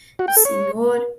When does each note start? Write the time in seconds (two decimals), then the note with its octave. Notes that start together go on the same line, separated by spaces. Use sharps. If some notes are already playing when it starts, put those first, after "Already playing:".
0.19 F#4
0.28 G5
0.37 A4
0.45 C#5